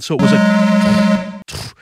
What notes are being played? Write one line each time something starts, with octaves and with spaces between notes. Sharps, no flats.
F#3 G#3